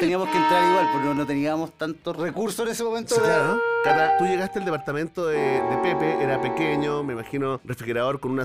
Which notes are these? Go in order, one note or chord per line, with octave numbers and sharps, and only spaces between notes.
D#4 A4
A#4
G4 G5
A#3 C#4 E4 F#4 G4 A4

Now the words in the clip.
Teníamos que entrar igual, pero no teníamos tantos recursos en ese momento. Sí, de- claro, ¿no? Cata, tú llegaste al departamento de, de Pepe, era pequeño, me imagino, refrigerador con una